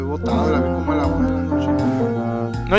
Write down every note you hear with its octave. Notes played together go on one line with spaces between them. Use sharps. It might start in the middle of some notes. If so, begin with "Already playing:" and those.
F3 A#3
A3
A#3
C4
E3 D4
C4
C3 D4
D4
C4
A#3
A#2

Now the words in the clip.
botado. La vi como a la una de la noche. ¿No